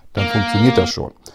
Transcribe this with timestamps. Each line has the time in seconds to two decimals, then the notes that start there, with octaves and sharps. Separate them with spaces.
0.18 A#3